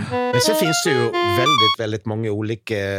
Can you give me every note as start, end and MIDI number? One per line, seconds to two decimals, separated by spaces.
0.11 0.33 59
0.33 0.42 71
0.44 0.60 63
0.65 0.80 77
0.86 1.06 68
1.13 1.45 65
1.46 1.57 86
1.58 1.72 85